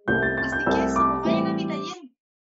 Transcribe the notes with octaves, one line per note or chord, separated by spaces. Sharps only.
C2 C3 A3 G6
A6
A6
G6
C2 C3 A3 E6
D6
A2 E3 G3 C4 E4